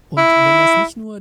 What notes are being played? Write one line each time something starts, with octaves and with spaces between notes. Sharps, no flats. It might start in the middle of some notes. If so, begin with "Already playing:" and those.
E4